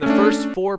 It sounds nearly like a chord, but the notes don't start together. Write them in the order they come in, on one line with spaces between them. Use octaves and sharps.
C#4 A3 D4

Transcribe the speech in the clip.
the first four